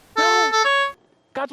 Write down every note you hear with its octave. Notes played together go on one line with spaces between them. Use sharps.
A4
A4
C#5